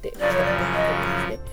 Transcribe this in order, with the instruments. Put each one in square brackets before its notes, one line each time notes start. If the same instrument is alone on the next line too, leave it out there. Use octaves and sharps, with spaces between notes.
[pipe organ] F#2 C#3 F3 [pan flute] D5
[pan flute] C#5
D5
D#5